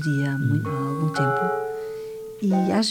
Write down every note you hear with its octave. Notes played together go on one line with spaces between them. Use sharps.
F#6
C#4 A#4 C#6
G#4 C#5 F#5 G#5 E6 F#6
A4
E4 C5 D#5 G5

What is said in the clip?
dia, há, muito, há algum tempo, e às